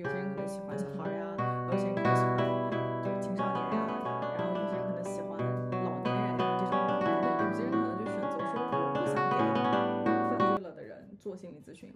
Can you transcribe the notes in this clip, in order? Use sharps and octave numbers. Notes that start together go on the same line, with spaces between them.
C#3 G4
G3
C#3
G3
B2 F#4
G3
E4
B2 F#4
G3 E4
B2 E4
G3
B2 C#4
B3
G3 A3
B3
B2 C#4
D4
G3 E4
D4
B2
G3
B2
F#3
B2 B3
F#3 B3
G3 C#4
D4
E3 E4 F#4
F#4
A2 G4
A2 F#4
G3 D4
C#4
E3 C#4
B3
C#3 C#4
D4
C#3
F#4
B3
A2 C#4
B3
C#4
G3 D4
A2 F#4
G3 F#4